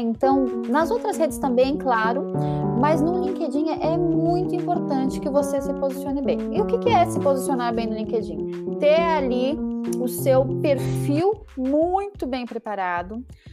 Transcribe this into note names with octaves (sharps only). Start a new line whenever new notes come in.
F#4
A#3
C#4
A#3
F#3
F#3
F#3
D3
G3
B3
D4
F4
D#3
D#3
D#3
G3
F#3
C#4
F#3
C#4
A3
F#3
A2
F#3
F3
G#3
F3
F3
F#3
F#3
A#3
A#3
F3
C3
F3
C3